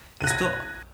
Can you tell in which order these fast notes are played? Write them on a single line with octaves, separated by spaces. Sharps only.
D#7 F#6 A#6 G#6